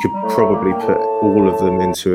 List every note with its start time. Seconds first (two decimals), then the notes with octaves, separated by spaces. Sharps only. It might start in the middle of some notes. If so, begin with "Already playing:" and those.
Already playing: A#5
0.14 G3
0.22 A2 A3
0.51 A#2 A#3
0.70 G5
0.81 A2 A3 A5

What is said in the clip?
could probably put all of them into